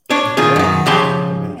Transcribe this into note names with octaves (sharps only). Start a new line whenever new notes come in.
D4 C#5
D#3 F4 G#4
F#2 D#3
C#3 F3 G4 C#5 B5 C6